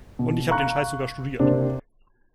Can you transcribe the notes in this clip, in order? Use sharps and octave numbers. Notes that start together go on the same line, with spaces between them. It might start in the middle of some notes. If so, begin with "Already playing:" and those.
B2
F5 A#5 C#6 F#6
C3 A#3 C4 D4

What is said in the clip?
Und ich habe den Scheiß sogar studiert.